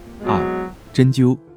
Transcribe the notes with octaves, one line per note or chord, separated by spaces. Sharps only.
B2 F#3 G#3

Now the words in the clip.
二、针灸，